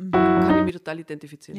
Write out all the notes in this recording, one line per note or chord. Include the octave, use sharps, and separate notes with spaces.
F#2 E4 F#4
F#2
D#4